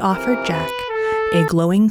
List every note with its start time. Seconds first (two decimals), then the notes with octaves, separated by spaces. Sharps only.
0.11 F2 C3 E3 A#4
0.50 B4
0.89 A4